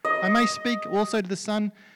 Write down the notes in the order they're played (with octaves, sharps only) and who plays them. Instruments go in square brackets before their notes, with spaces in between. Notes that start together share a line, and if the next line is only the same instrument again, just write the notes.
[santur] D#5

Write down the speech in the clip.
I may speak also to the Son